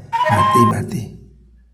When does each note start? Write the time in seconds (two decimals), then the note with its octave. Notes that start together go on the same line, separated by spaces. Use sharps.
0.13 A#5
0.19 B5
0.25 D#5
0.31 G#5
0.37 C6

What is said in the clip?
Mati mati